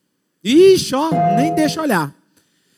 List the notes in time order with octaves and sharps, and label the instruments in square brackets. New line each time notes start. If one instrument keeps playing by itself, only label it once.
[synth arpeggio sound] E3 [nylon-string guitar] G#4 F5